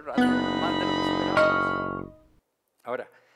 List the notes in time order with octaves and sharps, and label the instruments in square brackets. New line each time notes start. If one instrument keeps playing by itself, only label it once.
[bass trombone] F#1 [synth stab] B3 F#6 [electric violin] D#4 B5
[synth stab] D#5 [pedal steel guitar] C#6 F6